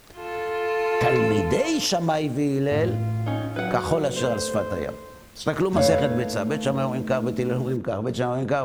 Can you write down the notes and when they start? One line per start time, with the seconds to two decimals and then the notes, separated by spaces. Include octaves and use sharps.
0.16 F4 A4
2.71 A1 F4
3.26 C#4 D#4
3.56 F#3 B4 F#5
4.16 A3 C5
5.73 A3 D#4 B4 C#5 F5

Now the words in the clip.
תלמידי שמאי והלל, כחול אשר על שפת הים. תסתכלו מסכת ביצה, בית שמאי אומרים כך, בית הלל אומרים כך, בית שמאי אומרים כך,